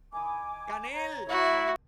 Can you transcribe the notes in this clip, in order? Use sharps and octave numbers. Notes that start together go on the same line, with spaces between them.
D#3 D#4 G#5 B5 D6
C#5 A#5
A2 E3 F#3 E4 F#4